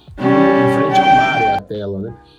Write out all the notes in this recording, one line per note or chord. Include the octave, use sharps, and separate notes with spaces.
G3 C#4
G5